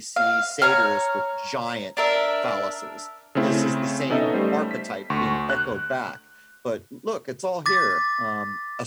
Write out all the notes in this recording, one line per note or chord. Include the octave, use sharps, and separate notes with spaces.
F5
C#5 A#5 F6
D4 A#4 E5
C#3 A3 C4 E4
B3 C#4 D#4 A4 D#5 E5
G3 A3 C5
B6
D2 C6 C#6
F#6
D6 A6 B6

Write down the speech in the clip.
see satyrs with giant phalluses. This is the same archetype being echoed back. But look, it's all here. Um, a